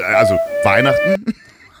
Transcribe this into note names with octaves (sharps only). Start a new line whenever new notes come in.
E5
D5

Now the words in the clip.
also Weihnachten.